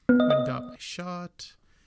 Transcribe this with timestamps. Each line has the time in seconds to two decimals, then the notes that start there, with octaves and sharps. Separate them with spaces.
0.09 B3
0.20 D#5
0.30 D#5